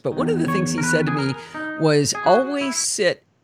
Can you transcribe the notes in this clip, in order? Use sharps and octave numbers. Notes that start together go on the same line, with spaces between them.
D#3
E2
C#5
A#4
B4
G#4
A#4
D#4
G#4
F#4
E4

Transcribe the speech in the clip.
But one of the things he said to me was always sit,